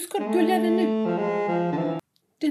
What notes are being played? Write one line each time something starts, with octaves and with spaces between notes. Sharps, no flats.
G#3
A3
F3
G#3
F3
D3
E3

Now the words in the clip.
skal, du lever nå. Det